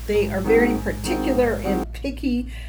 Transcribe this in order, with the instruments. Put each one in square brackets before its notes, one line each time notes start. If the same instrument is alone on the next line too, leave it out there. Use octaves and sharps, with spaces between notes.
[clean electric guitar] G#2
D#3 G#3 C4 F#4
G#2
D#3 G#3 C4 F#4
G#2
D#3 G#3 C4 F#4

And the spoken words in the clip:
They are very particular and picky